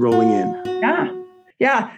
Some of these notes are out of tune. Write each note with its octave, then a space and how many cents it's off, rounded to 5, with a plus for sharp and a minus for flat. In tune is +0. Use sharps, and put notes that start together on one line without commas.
F#4 -45
F#4 -10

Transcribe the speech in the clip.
rolling in. Yeah. Yeah.